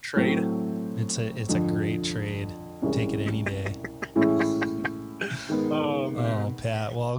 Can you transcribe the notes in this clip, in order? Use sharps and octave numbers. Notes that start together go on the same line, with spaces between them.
A2 F#3 A3 C4
F2 D3 F3
C2 C3 E3 G#3 C#4
A2 E3 G#3 C#4 E4
G#2 D#3 G#3 B3